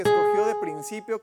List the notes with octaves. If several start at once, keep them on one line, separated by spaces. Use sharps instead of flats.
G#4